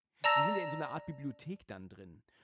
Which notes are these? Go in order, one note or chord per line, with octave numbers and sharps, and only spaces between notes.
D5 A5 A#5 E6 A#6 F7